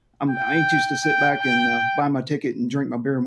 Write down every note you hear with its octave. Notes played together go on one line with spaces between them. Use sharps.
G5
G5
G5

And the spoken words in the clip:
I'm anxious to sit back and uh, buy my ticket and drink my beer and